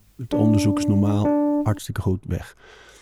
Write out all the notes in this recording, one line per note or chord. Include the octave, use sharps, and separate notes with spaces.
D4
D4